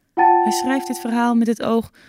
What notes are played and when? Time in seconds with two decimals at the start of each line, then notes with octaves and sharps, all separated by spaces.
0.17 F4 F#5 G5 A5 A6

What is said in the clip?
Hij schrijft dit verhaal met het oog